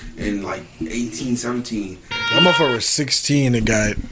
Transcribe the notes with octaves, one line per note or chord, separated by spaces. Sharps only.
A#4